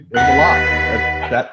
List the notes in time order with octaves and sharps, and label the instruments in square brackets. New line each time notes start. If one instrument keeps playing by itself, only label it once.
[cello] D#2 B4 [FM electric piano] F#5 F#6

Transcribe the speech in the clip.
it was a lock at that